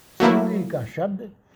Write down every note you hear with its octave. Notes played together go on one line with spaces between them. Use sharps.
F#3 A3 A#3 E4